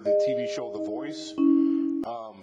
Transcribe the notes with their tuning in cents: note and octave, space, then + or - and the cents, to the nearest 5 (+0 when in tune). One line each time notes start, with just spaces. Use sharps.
G#4 -30 D#5 -30
D#4 +35 D#5 +0
C#4 +20 E4 -20